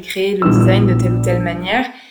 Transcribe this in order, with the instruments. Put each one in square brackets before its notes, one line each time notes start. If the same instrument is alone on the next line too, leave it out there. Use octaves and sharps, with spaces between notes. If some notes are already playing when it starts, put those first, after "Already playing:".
[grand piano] A#1 G3 B3 D4 E4 E6